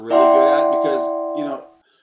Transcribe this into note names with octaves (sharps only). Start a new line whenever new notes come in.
E4 D5 E5 F#5 G5 C6